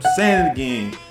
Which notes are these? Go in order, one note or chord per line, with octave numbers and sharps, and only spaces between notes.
F#5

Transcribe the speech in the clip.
saying it again